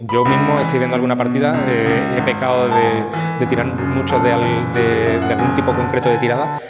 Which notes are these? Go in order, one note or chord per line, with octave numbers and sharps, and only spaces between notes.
B5
C#2
E3
B2
B2
C#2
C#2
G#1
G#2
A5
G#1 G#5
E3
F#1
F#2
F#1 A4
E3
F#1 F#4
G#4
F#2 E5
F#5
F#1 G#5
D3
D3 G#5
D3